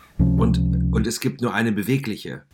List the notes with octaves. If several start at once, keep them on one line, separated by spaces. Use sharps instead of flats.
C#2 C3 F3 C#4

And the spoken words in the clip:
Und, und es gibt nur eine bewegliche.